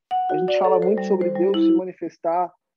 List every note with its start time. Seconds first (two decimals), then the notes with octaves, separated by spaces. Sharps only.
0.11 F#5
0.29 F#4
0.48 D5
0.65 A4
0.82 C5
0.98 G3
1.21 C5
1.35 G3
1.54 E4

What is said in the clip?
A gente fala muito sobre Deus se manifestar